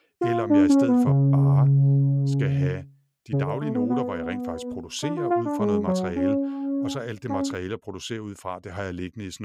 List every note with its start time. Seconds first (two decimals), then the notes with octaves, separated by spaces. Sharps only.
0.21 F4
0.50 D4
0.69 C#4
0.88 B3
1.07 C#3
3.32 C#3
3.47 D3
3.61 A3
3.75 B3
3.90 B3
5.02 D4
5.17 F4
5.30 F4
5.45 D4
5.59 G#3
5.87 F#3
6.16 C#4
7.29 C#4